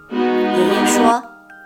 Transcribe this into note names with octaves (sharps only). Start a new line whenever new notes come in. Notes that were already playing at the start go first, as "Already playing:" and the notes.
G#3 B3 D#4 F#4
G4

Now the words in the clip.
爷爷说